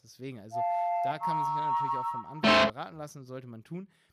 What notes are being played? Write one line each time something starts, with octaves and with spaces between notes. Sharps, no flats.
F5 A5
A#5 C#6 E6
A3 C#4 C5 G#5 C#6